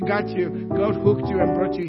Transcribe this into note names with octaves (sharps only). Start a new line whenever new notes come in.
A1 F#4 A4
A1
F#3
A2
E1 E4 G4
E1
C3
E2
C2 D4 F#4
G3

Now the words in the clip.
got you. God hooked you and brought you